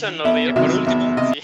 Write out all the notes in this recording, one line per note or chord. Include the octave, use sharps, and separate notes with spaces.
E2 E5
C3 D#3 F#3 E5
E2 E5
C3 D#5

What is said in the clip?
son novios? Y por último, Sí.